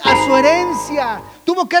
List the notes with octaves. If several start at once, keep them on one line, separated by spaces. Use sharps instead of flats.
G#1 G#4 A#5 B5 C7 F7